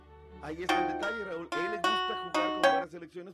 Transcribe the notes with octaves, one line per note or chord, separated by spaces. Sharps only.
F3 D#4 F#4 G5
A#4
F4
F#4
D#4 F#4
B3 C#4 C#5 G5